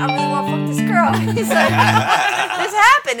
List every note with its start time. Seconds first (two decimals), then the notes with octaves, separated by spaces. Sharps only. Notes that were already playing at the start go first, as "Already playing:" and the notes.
Already playing: D3
0.09 G5
0.18 G3 A5
0.48 D3
0.78 A3
1.08 A2
1.38 A3
1.68 A2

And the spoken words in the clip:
I really want to fuck this girl. He's like, this happened.